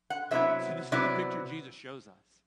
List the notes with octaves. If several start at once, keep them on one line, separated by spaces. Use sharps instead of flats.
F#5
C3 F#3 B3 E4 E5
C3 F#3 B3 E4 D5